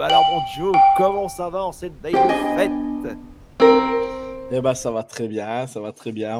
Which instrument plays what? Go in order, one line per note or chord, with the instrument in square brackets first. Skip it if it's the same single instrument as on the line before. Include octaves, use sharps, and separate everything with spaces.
[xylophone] G5 F#7
G5
[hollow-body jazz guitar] G4 C5 G5
B3 D4 D#5 G#5
[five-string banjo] C4 A#4